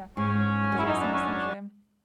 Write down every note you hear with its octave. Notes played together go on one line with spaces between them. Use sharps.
G#2 C#4
F#2
E4
D#4
D4
C#4
D4